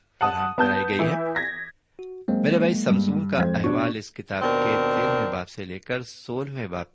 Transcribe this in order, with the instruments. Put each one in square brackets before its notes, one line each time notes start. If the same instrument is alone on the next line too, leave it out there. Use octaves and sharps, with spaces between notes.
[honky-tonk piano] F#5 A5 D#6
B3 A5 G6
E3 E4
G#6 A#6 B6
[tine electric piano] F#4
[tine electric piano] F#3 G#3 A#3 [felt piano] C4
[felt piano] G2
[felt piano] F2 C5 G#6 [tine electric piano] G#3
[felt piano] B2 D4 [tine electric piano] C#6
[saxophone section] D#2 B2 C4 D4 A#4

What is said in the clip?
فراہم کرائی گئی ہے۔ میرے بھائی، سمسون کا احوال اس کتاب کے تیرہویں باپ سے لے کر سولہویں باپ